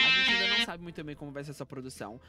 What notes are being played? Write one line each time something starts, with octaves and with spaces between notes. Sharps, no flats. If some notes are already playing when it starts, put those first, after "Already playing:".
Already playing: C4
A#3